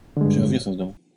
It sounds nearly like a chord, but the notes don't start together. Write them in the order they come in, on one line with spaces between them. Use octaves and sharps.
D3 G#3 G2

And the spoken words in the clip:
Przecież są w domu.